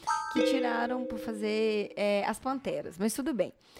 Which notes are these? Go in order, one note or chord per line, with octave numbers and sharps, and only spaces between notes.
A5 A#5 D#6 E6 G6
D#4 B4 C5